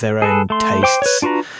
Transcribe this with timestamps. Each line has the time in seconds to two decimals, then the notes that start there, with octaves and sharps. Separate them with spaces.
0.22 G#4 A4 B4
0.50 A3 C6
0.83 C5 G5 D6
1.02 B4 C#5
1.22 D4 F4 F#4 B4 A#5